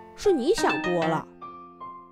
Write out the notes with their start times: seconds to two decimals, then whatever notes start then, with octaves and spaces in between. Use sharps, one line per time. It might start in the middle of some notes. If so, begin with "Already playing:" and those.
0.58 D#4
0.69 A5
0.84 D#5
1.02 F3